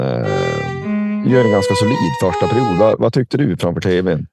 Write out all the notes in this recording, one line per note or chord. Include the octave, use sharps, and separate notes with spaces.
G4
G#3
B4
A#5
G#4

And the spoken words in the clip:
eh, gör en ganska solid första period. Vad, vad tyckte du framför tvn?